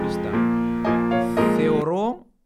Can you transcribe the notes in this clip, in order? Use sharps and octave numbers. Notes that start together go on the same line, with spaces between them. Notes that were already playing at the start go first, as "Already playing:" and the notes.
Already playing: F2 F3 G#3
A#2 F3 A#3
A#2 F3 A#3 D#5 G#5
C#5 F5
A#2 F3 G#3 A#4 D#5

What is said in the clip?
πιστά. Θεωρώ